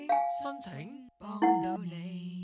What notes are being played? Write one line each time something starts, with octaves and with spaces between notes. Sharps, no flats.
F5 G#5
E4 F#5